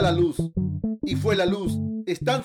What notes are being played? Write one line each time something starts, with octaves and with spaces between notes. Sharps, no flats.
F#2 D3 E3
E3
F#2 D3 F#3
A3
D4
G2 D3 C4
F#3
G3
G2 D3 A3
D3